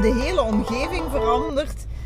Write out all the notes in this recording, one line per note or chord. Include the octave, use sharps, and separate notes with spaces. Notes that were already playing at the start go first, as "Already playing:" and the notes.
Already playing: B4 D5 A5
G3
A3
C4
D4
E4
A4 E5 B5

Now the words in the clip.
de hele omgeving verandert.